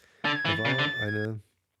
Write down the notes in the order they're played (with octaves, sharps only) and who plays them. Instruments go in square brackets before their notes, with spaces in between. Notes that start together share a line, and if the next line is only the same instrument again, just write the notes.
[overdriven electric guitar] D3 [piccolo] A6
[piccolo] G#6
[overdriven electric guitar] E3
[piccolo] A6
[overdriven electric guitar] C#3
D3
[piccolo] G#6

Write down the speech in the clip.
Er war eine